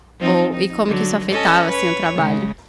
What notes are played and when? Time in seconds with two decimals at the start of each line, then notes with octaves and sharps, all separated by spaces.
0.20 F3 C4 D#4
0.52 D#4
0.87 D3 F#3
1.30 C#4 A4 D#5
1.69 B4 C#5
2.15 C#3 G#3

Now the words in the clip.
Ou, e como que isso afetava, assim, o trabalho?